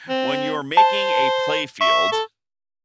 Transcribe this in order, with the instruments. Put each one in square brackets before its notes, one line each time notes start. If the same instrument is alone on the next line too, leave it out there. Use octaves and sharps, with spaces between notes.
[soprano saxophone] C4
[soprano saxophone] C5 [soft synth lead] A5
[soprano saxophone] E5 [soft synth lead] C#6
[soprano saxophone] A4